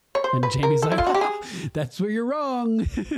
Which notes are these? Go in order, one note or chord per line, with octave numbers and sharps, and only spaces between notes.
C#5
C5
B4
A#4
A4
E4
F4
F#4
G4
G#4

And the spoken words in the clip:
And Jaime's like, "That's where you're wrong.